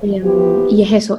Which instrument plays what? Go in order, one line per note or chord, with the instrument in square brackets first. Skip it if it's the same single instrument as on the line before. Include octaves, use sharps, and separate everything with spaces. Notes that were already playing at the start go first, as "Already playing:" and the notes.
[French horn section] E3 F3 B3 G4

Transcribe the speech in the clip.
Em, y es eso.